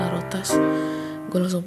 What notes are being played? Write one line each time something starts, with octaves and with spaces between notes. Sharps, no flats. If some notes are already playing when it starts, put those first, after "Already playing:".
Already playing: C2 C3 G3
D#3 C4 D#4 G4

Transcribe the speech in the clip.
naruh tas gue langsung